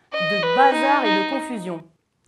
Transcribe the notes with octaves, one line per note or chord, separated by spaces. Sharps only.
D#5
B4
D#4
D#4